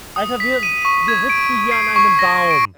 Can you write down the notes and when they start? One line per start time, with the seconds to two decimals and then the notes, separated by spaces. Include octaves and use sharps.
0.16 D#6
0.40 B6
0.63 D#7
0.85 C#6
1.08 G#6
1.30 D7
1.71 C7
1.96 C#6
2.19 A#6
2.51 D7